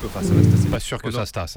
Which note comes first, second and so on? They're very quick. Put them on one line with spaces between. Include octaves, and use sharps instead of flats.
G3 F3 G2 A#2 D3